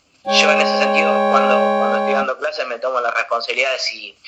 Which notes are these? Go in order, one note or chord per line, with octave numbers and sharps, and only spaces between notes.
G#3 C#5 G5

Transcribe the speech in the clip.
Yo en ese sentido, cuando, cuando estoy dando clases, me tomo la responsabilidad de si